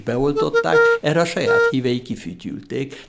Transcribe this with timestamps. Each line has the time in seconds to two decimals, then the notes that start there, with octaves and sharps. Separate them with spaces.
0.35 A4
0.53 A#4
0.72 A#4
1.45 A#4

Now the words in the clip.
beoltották, erre a saját hívei kifütyülték.